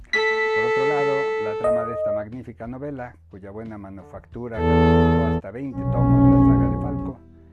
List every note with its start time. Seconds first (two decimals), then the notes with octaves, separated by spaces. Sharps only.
0.13 A4 B6
1.64 D#5
4.57 E2 A4
5.73 F1 B1 C#4